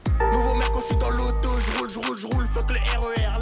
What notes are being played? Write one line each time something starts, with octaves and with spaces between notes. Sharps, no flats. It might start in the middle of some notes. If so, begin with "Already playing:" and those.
G4 A#4 A5